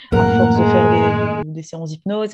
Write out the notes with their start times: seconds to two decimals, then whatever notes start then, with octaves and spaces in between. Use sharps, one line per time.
0.12 F#2 A2 A#3 A#4 F#5 A#5
0.56 G#3